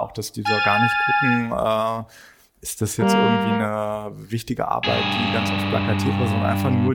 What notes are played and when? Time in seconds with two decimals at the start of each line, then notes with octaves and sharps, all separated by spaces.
0.45 G#5 F6 A6 D#7
3.02 G3 A#3
4.84 G2 G#4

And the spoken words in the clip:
Auch dass die so gar nicht gucken. Äh, ist das jetzt irgendwie eine wichtige Arbeit, die ganz oft plakatiert war, sondern einfach nur